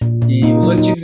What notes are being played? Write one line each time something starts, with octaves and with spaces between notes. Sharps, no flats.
A#2
A#2
A#3 D#4
F#3
D#4